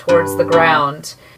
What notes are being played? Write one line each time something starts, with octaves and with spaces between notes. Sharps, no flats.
G2 B4
B2 D4 E4 F#4 B5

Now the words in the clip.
towards the ground